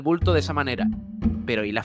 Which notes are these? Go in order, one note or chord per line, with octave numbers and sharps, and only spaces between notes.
F#2
A3
G3
E2 A#3
G3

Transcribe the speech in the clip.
bulto de esa manera. Pero ¿y la